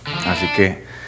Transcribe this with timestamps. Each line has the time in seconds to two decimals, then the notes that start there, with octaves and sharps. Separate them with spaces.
0.07 D3
0.15 F3
0.22 A#3
0.29 E4
0.37 D4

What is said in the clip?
Así que